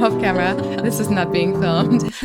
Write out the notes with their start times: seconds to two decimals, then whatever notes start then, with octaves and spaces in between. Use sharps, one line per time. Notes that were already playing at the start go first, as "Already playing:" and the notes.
Already playing: G3 E4
0.10 B2
0.34 C#4
0.58 G2
0.82 D3
1.06 G2
1.30 G3
1.54 E2
1.78 D3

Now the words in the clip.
off camera. This is not being filmed